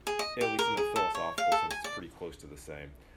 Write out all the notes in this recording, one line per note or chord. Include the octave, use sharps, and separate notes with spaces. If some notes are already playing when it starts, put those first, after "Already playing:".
G#4
D#5
G4
A#4
G#4
A4
C#5
F5
A4
G#5
D5